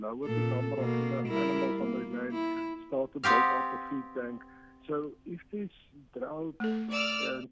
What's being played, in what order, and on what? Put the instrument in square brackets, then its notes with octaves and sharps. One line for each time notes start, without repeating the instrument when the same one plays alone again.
[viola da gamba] A#2 A4
B2 A#3
G3 E4 A#4
A#3
E4
[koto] B3 C4 G4 F5
[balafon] A3 A4
[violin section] D5 E6 F6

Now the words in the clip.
lower the number of animals on their land, start to build up a feed bank. So if this drought and